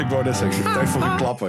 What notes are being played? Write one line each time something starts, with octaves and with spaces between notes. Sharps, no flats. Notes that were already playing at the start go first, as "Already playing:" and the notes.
Already playing: F2 G#2
G2
F2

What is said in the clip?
Ik wou net zeggen, de tijd voor een klapper.